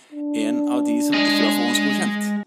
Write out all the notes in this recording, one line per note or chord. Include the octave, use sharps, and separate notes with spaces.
D4
G#3 G#4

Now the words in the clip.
en av de som ikke var forhåndsgodkjent.